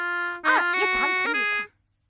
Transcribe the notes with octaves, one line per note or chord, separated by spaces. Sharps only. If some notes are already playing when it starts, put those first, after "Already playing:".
Already playing: F4
D#4
F4
F#4
A#4
G#4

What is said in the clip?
二一张坤一看，